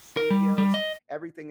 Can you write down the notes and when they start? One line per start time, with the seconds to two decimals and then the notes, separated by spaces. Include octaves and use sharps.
0.17 A#4
0.30 G3
0.58 G3
0.74 D#5